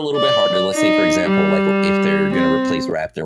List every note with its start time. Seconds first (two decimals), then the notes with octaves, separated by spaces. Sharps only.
0.16 D5
0.74 D#4
1.28 G3
2.34 C4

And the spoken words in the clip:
little bit harder. Let's say, for example, like if they're going to replace Raptor